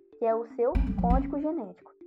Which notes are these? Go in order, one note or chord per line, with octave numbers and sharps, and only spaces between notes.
C#4
G3
F3
C#4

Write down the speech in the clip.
que é o seu código genético.